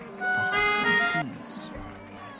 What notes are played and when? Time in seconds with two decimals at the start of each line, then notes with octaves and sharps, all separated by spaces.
0.21 F#5
0.52 G#4
0.84 A#4
0.99 F5